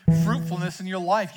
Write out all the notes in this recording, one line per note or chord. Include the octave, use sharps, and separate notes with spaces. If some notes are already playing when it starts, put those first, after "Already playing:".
E3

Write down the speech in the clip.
fruitfulness in your life.